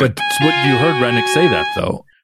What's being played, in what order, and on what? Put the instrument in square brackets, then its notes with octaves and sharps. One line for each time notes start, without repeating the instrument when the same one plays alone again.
[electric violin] G#5
[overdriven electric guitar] F4
F#4
[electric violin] G#5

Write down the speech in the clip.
But what you heard Radnick say that though.